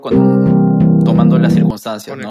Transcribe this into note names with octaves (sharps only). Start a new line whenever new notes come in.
C3 G3 C4 G4 A#4
E3 G3 A#3
E3 G3 A#3
E3 G3 A#3
E3 G3 A#3